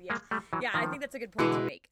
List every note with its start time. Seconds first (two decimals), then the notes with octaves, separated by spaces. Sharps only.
0.10 G#3 A#3
0.31 G3 A3
0.53 E3 F#3
0.74 D#3 F3
1.39 B2 D3 E3 G#3 B3 E4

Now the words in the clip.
Yeah. Yeah. I think that's a good point to make.